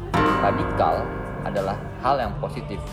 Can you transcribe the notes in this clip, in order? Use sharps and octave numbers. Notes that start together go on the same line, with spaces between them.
G#1 F2 D#3 G3 B5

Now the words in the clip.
radikal adalah hal yang positif,